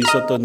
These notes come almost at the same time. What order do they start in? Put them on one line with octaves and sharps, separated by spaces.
F6 A#5 D#5